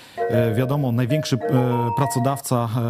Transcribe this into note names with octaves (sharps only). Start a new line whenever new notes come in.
F#4 A#4 C#5 F5
D#5
C#5
D#5
D#4 A#4 C#5 F5
G#5
A#5
A#5
F5
F5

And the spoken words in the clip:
E, wiadomo, największy e, pracodawca